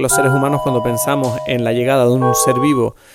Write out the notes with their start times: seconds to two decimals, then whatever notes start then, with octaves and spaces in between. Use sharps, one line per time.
0.10 C#3 G4 F5 G5 B5 F6
0.47 D#5
2.21 A4 B4 G5 C#6